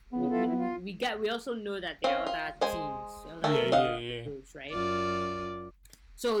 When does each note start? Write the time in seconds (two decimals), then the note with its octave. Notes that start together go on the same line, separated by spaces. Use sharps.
0.13 C#3 B3
0.30 E4 F4 A4
0.45 C4 E4
0.58 F4
2.04 C4 C#4 F5
2.27 F4
2.61 G#3 C5 G#5
3.44 A3 A4 A#4
3.72 D#5 F5 F#5
4.70 F#2 F4 D5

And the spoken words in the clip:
we we we get we also know that there are other teams, other Yeah, yeah, yeah. heroes, right? So